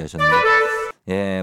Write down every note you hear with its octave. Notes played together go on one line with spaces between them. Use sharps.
D5
B4
A4